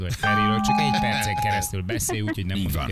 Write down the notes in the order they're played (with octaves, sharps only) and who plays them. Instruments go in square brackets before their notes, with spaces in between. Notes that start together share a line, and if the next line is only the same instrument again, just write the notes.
[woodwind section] G#3 [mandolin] G5 D6
[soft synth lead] G#5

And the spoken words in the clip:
vagy Feriről, csak egy percen keresztül beszél, úgyhogy nem van.